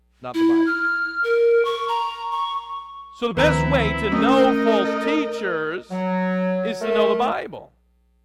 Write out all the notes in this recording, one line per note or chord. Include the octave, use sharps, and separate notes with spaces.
E4
F6
A#4
C#6
A#5
C#6
D2 D#3 F3 C4 E4 B4 A#5
A3 C#4 D#4 A#4 D#5
F#3
A3 A#4